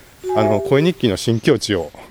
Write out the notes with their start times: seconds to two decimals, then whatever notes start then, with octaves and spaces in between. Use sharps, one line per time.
0.24 F#4
0.29 G#5
0.35 E5
0.40 G4